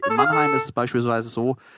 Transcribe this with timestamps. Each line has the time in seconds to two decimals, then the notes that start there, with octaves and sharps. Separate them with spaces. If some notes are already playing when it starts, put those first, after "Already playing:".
0.03 C#5
0.10 A4
0.17 G#4
0.25 F5
0.32 A4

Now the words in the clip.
In Mannheim ist es beispielsweise so,